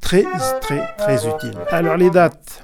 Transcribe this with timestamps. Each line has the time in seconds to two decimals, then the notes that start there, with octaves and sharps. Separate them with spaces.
0.23 F#4
0.39 C4
0.63 A4
0.77 E5
0.98 G#3
1.20 D#3
1.38 F#6
1.51 F2
1.66 D5
1.82 G4
2.01 G3
2.16 A#2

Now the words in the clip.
très, très, très utile. Alors, les dates,